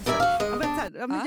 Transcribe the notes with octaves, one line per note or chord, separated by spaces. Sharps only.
G2 A#4 D5 E5 G#5
F#4 F5
G#3 D#5
D4